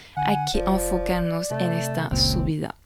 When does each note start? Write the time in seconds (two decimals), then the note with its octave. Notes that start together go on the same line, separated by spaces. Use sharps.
0.17 D3 F#5 G#5
0.54 F1 F3 D5
1.51 C3 A3
2.12 F#1 C#2 A#2 C4